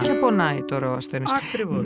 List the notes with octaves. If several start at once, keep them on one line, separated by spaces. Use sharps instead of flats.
D4 F#4